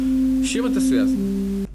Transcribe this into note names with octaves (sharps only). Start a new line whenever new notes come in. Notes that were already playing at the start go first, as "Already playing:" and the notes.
Already playing: C4
C4
G3